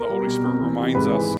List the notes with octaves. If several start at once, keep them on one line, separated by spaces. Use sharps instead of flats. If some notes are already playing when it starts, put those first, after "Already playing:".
Already playing: A#4 A#5
G3
B2
C4
E3
C3
G#2 B4 B5
E3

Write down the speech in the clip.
the Holy Spirit reminds us